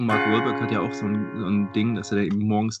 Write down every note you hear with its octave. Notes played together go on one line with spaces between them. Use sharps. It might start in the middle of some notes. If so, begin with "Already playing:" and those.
C#3 F4 F#5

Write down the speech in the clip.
Mark Wahlberg hat ja auch so ein, so ein Ding, dass er da eben morgens